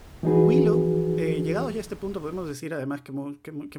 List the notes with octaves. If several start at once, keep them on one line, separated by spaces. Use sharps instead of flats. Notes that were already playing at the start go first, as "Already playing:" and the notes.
E3 F3 D#4 F#4 G#4 B4